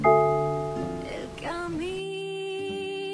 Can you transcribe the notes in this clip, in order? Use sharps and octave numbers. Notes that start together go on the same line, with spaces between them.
F#4 A4 E5 G#5 D#6 C7